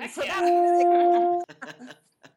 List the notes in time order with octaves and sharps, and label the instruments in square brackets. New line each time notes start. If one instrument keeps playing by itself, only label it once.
[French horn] F4